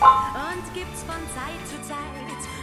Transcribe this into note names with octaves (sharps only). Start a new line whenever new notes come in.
G#5 C6 E6